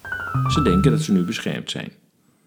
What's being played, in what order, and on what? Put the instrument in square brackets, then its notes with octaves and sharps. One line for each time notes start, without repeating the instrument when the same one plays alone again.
[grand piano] G6
F#6
F6
E6
[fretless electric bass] C3 [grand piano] D#6
[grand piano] D6
[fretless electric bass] E1
[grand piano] E6
[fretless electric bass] D2 [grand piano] E6
[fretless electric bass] D#3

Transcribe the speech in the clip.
Ze denken dat ze nu beschermd zijn.